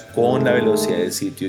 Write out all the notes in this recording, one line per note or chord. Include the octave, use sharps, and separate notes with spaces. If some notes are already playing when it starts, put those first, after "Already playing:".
D#3 G#3 A3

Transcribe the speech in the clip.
con la velocidad del sitio